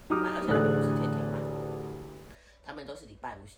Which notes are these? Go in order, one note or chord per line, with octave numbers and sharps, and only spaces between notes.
F#3 D#4 G4 D#6 F6
A1 D2 D3 G#4 A4 F#6